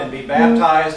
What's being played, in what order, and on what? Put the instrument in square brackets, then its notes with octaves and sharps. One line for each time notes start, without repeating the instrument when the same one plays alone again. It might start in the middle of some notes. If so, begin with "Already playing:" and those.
[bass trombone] A#3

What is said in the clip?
and be baptized